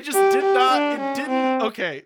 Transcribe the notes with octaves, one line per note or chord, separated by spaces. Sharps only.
G4
G4
D4
C#4
C4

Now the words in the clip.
just did not. It didn't. Okay,